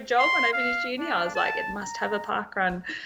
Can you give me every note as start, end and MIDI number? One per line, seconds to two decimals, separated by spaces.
0.19 0.51 84
0.53 0.86 77
0.99 1.32 62
1.35 1.74 81
1.82 2.26 82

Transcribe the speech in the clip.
job when I finished uni. I was like, it must have a park run,